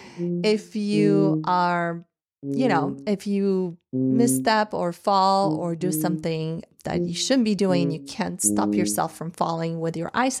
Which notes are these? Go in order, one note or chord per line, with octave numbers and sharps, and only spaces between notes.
F3
D#3
C#3
C3
D#3
D#3
F3
C#3
G#2